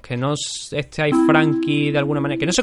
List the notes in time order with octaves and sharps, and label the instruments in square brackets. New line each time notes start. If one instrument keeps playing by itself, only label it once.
[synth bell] C4 E4